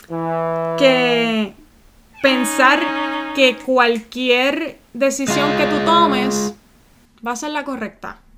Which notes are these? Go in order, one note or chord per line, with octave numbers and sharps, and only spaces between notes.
E3
C#4 D#4
G#3 F4